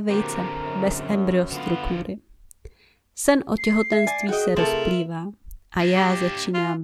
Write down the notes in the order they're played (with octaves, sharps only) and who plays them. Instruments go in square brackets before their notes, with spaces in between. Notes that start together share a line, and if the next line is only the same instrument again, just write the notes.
[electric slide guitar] D3 C4 [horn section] A#3 F#4 G4 [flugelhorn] A#4
[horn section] F#2
[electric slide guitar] D3 F4 [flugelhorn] B3
[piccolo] C7
[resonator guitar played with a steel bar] E5
D5 G#5
[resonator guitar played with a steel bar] F#4 D#5 [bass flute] G#4 [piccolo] G5
[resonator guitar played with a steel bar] C3 A3 A4 [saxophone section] F4 A#4 E5 [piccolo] F#7
[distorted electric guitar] A#3 D4
[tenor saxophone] G4
F4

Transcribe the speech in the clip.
vejce bez embryostruktury. Sen o těhotenství se rozplývá a já začínám